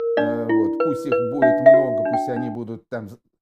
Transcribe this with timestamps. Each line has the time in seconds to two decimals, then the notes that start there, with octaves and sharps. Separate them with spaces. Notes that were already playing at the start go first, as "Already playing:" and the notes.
Already playing: A#4
0.17 D4 D5
0.49 E4
0.80 B4
1.12 B4
1.42 D4 E5
1.66 E5
1.74 F#4
2.06 D4
2.13 G5
2.36 D4